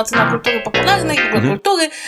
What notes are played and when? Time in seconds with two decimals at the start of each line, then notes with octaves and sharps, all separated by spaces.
0.13 C3 E3 F3 G3 A#3 C4
0.46 C5 C#5 E5 G5
0.74 B1 A3 B4 F5 G#5 A#5
1.17 D#4 F4 G4 C5 D#5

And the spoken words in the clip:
ocena kultury popularnej, w ogóle mhm. kultury,